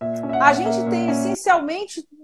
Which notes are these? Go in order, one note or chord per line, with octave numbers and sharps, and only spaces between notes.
A#2 E5
C#4
E5
F#5
A#2
F#5
A#3 E5
A#2
C#4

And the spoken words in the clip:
a gente tem essencialmente